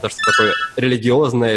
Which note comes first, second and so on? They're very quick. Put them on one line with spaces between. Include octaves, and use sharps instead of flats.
A6 E6 F#6 G#6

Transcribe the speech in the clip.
это что-то такое религиозное,